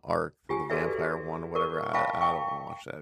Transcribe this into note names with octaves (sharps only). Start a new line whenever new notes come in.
F4 G4 G#5
F#4 G#4 A4 B4 D5 E5
A#4 C#6
E5 F5 G5 A5 B5 C#6
G5 C#6